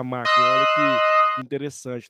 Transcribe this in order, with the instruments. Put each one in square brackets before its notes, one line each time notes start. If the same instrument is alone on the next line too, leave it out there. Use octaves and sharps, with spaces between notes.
[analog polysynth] D#5 C6 D#6 E6 F#6